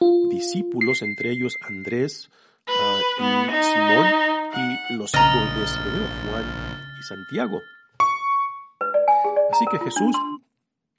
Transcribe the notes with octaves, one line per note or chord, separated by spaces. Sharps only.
F4
C7
B4
B3
D#4
F#5
A#1 C#3 D#5 A#5 F6 A6
C#6
B4
D5
G#5
G#4
D5
A#5
A#4
F4
D4
C6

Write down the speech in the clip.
discípulos, entre ellos Andrés ah, y Simón y los hijos de Zebedeo, Juan y Santiago. Así que Jesús